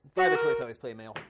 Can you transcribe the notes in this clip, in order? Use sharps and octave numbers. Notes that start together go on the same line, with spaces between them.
F#4
A#4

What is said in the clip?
If I have a choice, I always play male.